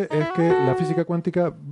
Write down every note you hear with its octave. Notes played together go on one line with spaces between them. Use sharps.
D#4
E4
F#4
G#4
F#4 A4